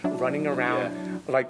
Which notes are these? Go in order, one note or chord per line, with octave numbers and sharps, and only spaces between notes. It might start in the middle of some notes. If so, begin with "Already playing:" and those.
F#3 D4 E4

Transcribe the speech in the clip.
running around like